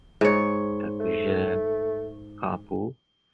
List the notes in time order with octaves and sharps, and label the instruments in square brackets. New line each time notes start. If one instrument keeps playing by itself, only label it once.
[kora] G#2 C#5
[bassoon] A3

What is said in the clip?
Takže chápu,